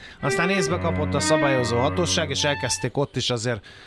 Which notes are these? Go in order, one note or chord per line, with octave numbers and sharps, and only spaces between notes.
G4
F#2
D#4
F#2
A5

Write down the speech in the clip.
Aztán észbe kapott a szabályozó hatóság, és elkezdték ott is azért